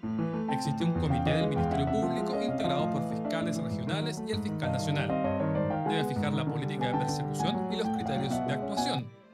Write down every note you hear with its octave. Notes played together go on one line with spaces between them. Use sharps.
A2
E3
A3
C4 G5 A5
A2
E3
E2
C#3 F5 G5
E3 D#5 F5
G#3
E2 F5 G5
C#3 E5 F#5
C3 E5 F#5
F3
G#3
C#4 D#5 F5
C3 D#5 F5
E5
F3 D#5 F5
A2
E3
A3
D4 D5 E5
A2
E3
G#2
D#3
F#3
A3
G#2
D#3
G2 D#5 F5
D#3
G3
C4 D#5 F5
G2 C#5 D#5
D#3 C#5 D#5
G#2 C5 D5
D#3 F5 G5
G#3 F#5 G#5
B3
G#2
D#3
D3
G3
B3 G#5
D3 G5 A5
D3
G3
A2 F#5 G#5
F#3
A3
A2 G5
A2 F#5
F5 G5
F#3
F5
B2 E5 F#5
G#3
C#4
B2 F#5 G#5